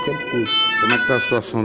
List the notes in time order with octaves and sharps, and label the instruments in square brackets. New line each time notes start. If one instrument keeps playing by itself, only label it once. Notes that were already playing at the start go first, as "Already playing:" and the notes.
Already playing: [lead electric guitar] B4
A4
B4